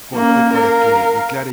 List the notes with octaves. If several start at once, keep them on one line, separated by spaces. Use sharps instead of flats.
A#3 C#4
A#4 F5